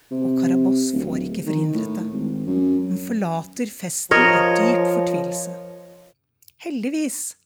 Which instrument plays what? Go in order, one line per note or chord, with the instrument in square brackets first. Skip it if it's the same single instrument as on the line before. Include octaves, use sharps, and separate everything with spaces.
[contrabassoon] C3
D1
D#3
A2
G#1
F#2
[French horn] F3 [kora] A#4 C#5 D#5